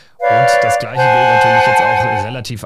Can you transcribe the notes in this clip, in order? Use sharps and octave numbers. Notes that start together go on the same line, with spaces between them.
B4 C#5 D5 F5
C5 F#5 G#5 A5